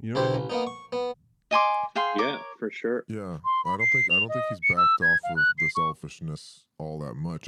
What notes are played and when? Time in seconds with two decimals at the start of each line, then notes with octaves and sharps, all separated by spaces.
0.15 B1 E4 G4 C5
0.34 A1
0.50 A#3 B3 D#4
0.67 C#6
0.92 B3
1.51 D#5 G#5 C6 D6
1.95 G#4 F5 G5 C6
2.18 A#4 C#5 D6
3.45 C6
3.65 B5
3.80 C7
4.10 F7
4.29 D#5
4.63 C#7
4.77 E6
5.02 G#6
5.23 F5
5.36 F#6
5.58 C7
5.75 C#6